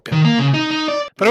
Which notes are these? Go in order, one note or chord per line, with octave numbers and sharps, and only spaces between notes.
D#3
A#3
C#3
D#4
D#4
D5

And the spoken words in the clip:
pedo. Pero